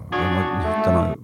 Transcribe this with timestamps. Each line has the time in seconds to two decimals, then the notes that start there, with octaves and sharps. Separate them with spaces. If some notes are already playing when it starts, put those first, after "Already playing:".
0.12 D4 F#4 G#4 C#5
0.64 G#2 A3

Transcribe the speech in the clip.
ja ma noh, täna